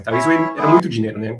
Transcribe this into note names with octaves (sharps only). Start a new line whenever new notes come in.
C#4 E4 C#5 E5
G#3 B3 E4 G#4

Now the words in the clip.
Então isso era muito dinheiro, né?